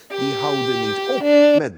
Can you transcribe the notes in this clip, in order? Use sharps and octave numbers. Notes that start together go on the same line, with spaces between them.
G4
D4